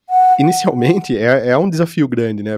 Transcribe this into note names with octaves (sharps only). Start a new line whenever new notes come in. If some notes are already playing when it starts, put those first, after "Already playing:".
F#5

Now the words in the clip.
inicialmente é, é um desafio grande, né?